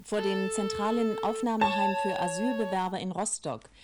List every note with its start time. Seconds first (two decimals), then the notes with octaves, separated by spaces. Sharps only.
0.19 A4
1.61 C#5 A5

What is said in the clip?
Vor dem zentralen Aufnahmeheim für Asylbewerber in Rostock